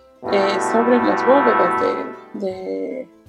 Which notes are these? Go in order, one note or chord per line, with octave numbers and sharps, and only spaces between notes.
G2 B2 A3 E4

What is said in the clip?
eh, sobre las bóvedas de, de,